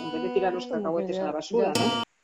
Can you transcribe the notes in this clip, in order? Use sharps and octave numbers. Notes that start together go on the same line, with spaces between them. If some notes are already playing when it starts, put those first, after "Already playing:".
Already playing: B3
A#3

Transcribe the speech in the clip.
En vez de tirar los cacahuetes a la basura, ¿no?